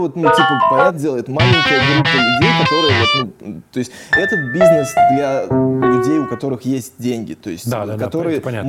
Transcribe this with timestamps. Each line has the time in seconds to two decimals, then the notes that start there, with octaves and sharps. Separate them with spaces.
0.23 A#4 B4 E5 A#5 D#6 F#6
0.37 G5 C#6 F6 A6 F#7 G7
0.60 E5 B5 C6
0.77 C5 C#5 F#5 G#5 C#6 F6
1.40 B2
1.53 F#4
1.66 C4
1.82 C#3
2.06 E3
2.18 F5
2.42 E3
2.66 C5
2.89 G2
3.02 D5
4.13 A6
4.61 E5
4.97 F5
5.50 C3
5.82 F#4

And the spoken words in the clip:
вот, ну, типа, понятное дело, это маленькая группа людей, которые вот, ну, то есть, этот бизнес для людей, у которых есть деньги, то есть, Да, да, да, которые понятно.